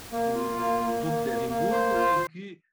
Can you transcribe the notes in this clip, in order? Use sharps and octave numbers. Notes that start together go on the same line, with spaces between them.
A#3
F4
A#3
A#3
A#3
A#3
A#3
C5
F4